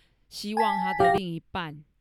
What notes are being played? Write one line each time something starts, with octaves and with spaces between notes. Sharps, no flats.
G#5 A5 B6
G4 F5 A#6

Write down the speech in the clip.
希望他的另一半